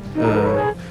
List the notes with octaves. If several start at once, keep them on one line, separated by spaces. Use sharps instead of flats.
D#4
A4
B4
C#5
G#4